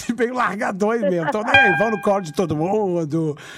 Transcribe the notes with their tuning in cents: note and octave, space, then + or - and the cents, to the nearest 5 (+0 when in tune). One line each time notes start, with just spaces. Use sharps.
G5 +35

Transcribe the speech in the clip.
meio largadões mesmo. Estão nem aí, vão no colo de todo mundo.